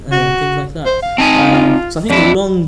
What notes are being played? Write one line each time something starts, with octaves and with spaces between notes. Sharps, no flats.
F#4
C5
F5
C4 D#4 G#5 A5
F4
F2 D4 E4